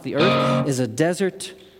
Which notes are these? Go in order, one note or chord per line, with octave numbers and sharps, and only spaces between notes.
C#3 A#3 A#4 C5 D5 D#5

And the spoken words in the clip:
The earth is a desert